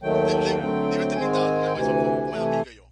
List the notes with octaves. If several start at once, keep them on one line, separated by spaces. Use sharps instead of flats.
D#2 D#3 F#3 A3 G5
D3 F#3 A3 C4
G#2 D#3 G#3 C4 G#5
G5
D2 C3 E3 G#5
C3 E3 A3
G#5